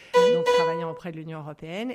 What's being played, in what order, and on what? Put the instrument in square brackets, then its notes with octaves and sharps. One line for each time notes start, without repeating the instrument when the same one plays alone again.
[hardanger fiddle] B4
B4